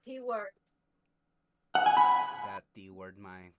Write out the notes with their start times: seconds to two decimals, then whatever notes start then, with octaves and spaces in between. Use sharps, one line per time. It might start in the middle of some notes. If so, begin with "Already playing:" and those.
1.75 F#5
1.86 G#5
1.97 B5